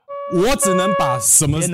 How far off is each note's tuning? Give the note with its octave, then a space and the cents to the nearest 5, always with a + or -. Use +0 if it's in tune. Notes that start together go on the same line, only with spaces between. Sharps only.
C#5 +35
C#5 +15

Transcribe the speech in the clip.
我只能把什么